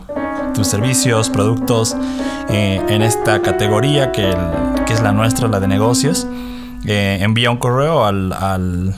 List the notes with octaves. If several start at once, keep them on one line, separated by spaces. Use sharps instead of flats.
D4
C#4 D#4
C4 D4
B3 C#4
C4 D4
D4
C#4
C4 D4
C4
B3 C#4
C4 D4
C#4 D#4
D4 E4
D#4 F4
F#4 G#4
F4 G4
E4 F#4
E4 F#4
E4 F#4
D4 E4
C4 D4
C#4 D#4
C4 D4
C4
C4
B3
C4
C4
B3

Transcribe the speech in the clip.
tus servicios, productos eh, en esta categoría que, es la nuestra, la de negocios, eh, envía un correo al,